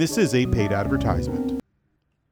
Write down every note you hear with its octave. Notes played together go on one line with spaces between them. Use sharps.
D4 G#4 C#5 D#5
B2 F#3 D#6
D5 E5 A5
C#2 F#2 C#4 D5
D2 B2 B4
B3 C4 D4 A#4